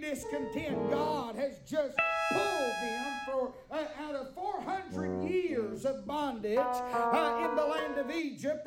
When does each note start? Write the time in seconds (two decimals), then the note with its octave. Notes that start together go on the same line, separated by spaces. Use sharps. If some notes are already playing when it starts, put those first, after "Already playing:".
0.23 A4 A#4 A#5
0.69 G#2 D3 E3 A3 B3 G#4 A#4
1.99 E5 G#5
4.91 F#2
5.47 A2
6.56 B3
6.93 A#3
7.43 B4
7.78 C#5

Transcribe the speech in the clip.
discontent. God has just pulled them for uh, out of 400 years of bondage uh, in the land of Egypt